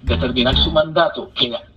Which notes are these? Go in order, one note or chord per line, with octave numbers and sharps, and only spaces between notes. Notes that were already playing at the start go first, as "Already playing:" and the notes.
E2
C#2
A#1
C#2
F4